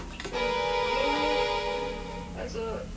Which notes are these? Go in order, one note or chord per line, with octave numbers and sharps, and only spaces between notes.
G#4 A#4 B4 D5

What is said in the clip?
5 Follower. Also,